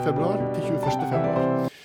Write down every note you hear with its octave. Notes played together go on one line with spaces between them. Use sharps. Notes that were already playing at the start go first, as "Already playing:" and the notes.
Already playing: B2 G5
G3 D4
B2
G3 D4
A5
C3 G5
F#5
E3 G3 C4 E5
D5
C3 C5